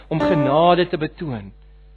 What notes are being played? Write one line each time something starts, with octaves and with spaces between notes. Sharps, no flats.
D4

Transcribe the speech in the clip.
om genade te betoon.